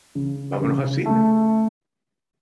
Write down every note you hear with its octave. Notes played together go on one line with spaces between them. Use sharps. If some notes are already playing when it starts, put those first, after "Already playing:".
C#3
C#3
A3